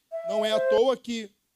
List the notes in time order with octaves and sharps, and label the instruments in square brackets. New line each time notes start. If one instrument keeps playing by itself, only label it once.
[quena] E5
C5